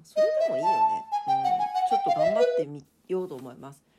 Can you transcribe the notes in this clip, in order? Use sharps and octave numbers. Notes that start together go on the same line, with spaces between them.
D#5
E5
A5
G#5
G5
F#5
G#5
F#5
G5
F5
D#5
E5
B4